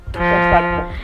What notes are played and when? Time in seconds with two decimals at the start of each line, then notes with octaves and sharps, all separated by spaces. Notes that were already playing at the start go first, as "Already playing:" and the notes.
0.17 F3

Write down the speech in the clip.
Exacto.